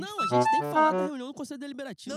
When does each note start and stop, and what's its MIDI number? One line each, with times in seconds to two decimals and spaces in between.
0.18 0.28 88
0.31 0.42 47
0.45 0.59 81
0.59 0.72 50
0.75 0.90 63
0.90 1.06 54